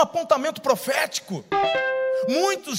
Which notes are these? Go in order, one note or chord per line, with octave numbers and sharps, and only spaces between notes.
G4
E5
C5